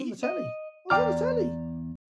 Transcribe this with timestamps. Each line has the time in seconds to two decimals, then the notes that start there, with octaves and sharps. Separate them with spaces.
0.23 D#5
0.90 E2 D5 G5 A#5 D6 F6